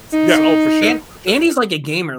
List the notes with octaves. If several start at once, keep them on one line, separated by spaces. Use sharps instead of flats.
D#4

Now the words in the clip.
It's Yeah. Oh, for sure. And, for sure. and he's like a gamer.